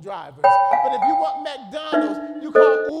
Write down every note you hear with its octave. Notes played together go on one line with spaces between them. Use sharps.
C#5 G5 B5
F5 G#5
G5
D4 D#4 B4 E5
A4 C5 D#5